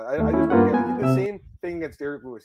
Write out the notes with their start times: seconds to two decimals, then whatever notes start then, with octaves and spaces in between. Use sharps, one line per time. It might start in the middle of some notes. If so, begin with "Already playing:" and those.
0.18 D#2 A3
0.34 C#4 E4
0.50 G2 A#3 F4 B4 F#5
0.73 B3 G#5
1.02 C3 E5 E6